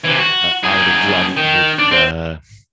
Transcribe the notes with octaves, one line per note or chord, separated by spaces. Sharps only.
C3 E3
F#4
F#2 G#4
D#3
D4
C4